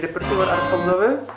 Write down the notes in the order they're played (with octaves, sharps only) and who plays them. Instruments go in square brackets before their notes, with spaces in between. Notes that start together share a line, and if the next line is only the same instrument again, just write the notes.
[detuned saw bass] D2 [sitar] G#2 C3 D5
[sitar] E2 E3 [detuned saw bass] G#2
[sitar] C#4 [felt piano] C6 G6
[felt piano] F3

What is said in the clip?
repertuar arthouse'owy,